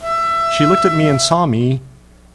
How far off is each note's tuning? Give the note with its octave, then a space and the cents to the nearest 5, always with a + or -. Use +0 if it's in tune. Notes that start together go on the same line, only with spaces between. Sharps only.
E5 +20